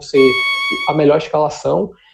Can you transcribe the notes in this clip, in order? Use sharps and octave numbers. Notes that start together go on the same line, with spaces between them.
C#6